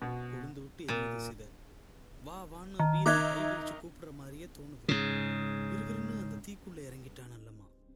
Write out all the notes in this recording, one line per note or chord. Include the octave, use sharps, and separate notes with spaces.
B2
A#2
D#3
D#3 D#4 E5 D6 F#6 G#6
G#2 C#3